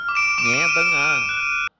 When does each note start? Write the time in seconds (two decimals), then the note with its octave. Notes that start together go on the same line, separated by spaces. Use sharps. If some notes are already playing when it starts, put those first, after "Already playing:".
Already playing: F6
0.09 D6
0.15 D7 E7
0.38 D6 E7
0.46 D#7
0.54 D7 E7
0.69 F6
0.99 F6
1.29 F#6